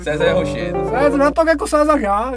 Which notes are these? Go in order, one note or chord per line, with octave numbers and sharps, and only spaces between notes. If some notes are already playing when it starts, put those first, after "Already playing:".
D3
A#4
G2 C#5
D3
F3
D3 G4
A4
F3
A#4
F3 C#5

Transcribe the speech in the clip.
César é rochedo. César, já toquei com o César já.